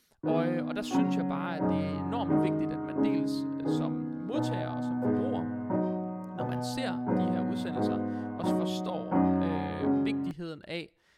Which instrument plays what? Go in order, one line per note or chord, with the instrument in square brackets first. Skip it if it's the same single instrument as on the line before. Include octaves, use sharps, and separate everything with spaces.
[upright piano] D#3 B3 G#4
C#3 F#3 C#4 F#4
F#2 C#3 F#3 D#4
D#3 G#3 D#4 F#4
C#3 G#3 D#4
D#3 B3 G#4
B2 B3 D#4
G#2 G#3 B3
F#3 D#4 F#4
B2 B3 F#4
G#2 F#3 B3
G#2 G#3 B3 F#4
F#3 D#4 F#4
F#2 F#3 D#4 F#4
C#3 G#3 C#4 F#4